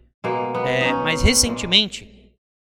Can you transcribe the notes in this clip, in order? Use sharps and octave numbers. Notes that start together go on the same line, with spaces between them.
B2 G#3 A#3
B3
C#4 D#4
A#2 G#3